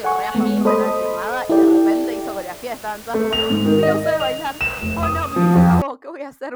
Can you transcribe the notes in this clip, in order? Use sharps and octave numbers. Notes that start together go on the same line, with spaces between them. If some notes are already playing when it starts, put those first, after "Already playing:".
A4 F#5 G#5 C#6
G#3 A3 B3
A4 C5 D#5 B5 D#6
E4 G4 A4 D5 G5
A3
F7
G#2
D#3
D#5
F7
E7
F1
D#6
F3
F2